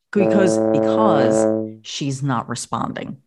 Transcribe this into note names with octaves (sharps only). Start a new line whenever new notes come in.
A2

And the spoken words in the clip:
Because because she's not responding.